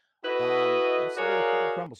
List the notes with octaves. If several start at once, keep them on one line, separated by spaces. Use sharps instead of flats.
E4 F#4 A4 B4 D#5
F#4 G#4 A#4 C#5 D5 F5